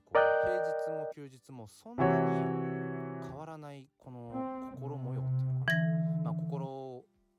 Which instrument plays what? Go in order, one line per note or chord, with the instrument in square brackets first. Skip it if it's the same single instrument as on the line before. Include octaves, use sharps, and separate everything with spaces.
[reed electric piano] A#4 D5 D#5 G5 F#6 G6
[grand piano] C3 E3 F#4 C#5
[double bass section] C4
C3
[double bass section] D3 [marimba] E3 A#6